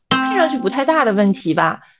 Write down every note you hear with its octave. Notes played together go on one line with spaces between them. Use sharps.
C4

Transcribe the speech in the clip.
看上去不太大的问题吧，